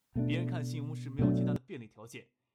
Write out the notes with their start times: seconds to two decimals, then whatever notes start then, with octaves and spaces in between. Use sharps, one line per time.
0.15 B2 A3 D4
1.19 B2 F#3 A3 D4